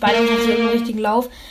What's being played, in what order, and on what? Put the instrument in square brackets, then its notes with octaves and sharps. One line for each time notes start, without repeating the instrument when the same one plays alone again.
[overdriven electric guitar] A#3